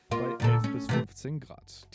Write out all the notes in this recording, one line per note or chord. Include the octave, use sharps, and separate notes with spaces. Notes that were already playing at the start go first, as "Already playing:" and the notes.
A#3 F4
D2 A#2 A4
C#4
C3 E3 A3